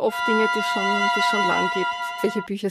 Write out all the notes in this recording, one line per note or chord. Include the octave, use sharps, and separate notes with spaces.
F5 B5